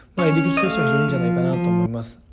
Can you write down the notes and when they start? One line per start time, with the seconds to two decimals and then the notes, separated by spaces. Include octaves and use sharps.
0.19 C#4 C#5
0.57 D#5
0.63 A3 F5
1.08 F3
1.53 F3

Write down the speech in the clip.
まあ、入り口としては非常にいいんじゃないかなと思います。